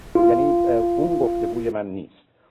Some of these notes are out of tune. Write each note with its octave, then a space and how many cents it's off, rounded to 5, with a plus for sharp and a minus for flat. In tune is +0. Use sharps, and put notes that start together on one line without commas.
F4 -15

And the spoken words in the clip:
یعنی اون گفتگوی من نیست.